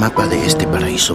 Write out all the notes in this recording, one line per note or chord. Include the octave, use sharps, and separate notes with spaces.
E3 B5
A1
D#3
E1
F#3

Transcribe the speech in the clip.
mapa de este paraíso